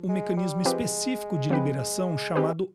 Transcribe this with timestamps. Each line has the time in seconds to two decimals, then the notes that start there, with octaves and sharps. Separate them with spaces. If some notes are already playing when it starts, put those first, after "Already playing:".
Already playing: F3
0.08 G#3
0.36 G3
0.65 F3 G#3 C4 G4 B4
1.50 F3 C4 G4 B4
2.35 G#3 C4 G4 B4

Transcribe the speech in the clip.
o mecanismo específico de liberação chamado